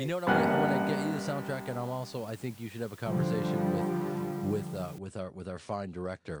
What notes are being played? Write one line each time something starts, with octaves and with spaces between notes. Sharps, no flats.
A1 G2 A#3 F#5 G#5 F#6
D3 F3 G3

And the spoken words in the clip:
You know what? I'm gonna I'm gonna get you the soundtrack, and I'm also I think you should have a conversation with with uh, with our with our fine director.